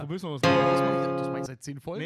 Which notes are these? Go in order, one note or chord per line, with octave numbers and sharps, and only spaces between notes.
C#3 F3 G#5